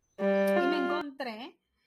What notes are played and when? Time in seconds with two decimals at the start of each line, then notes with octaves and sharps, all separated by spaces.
0.20 G3
0.56 F4